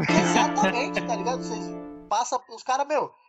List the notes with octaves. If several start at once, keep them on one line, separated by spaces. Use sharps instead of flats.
F3 D4 E4 A4